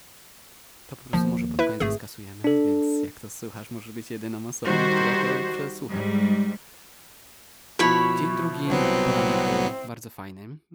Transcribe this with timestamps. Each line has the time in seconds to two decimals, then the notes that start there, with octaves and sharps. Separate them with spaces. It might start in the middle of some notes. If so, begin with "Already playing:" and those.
1.13 D#2 F3
1.59 E4 B4 E5
1.80 G#1 A3 G#4
2.44 D4 A4
4.64 D#3 G3 F#4 G4 C5
5.89 G#2 G3
7.79 B2 F3 E4 C#5 B5
8.69 C2 F#3 B3 C4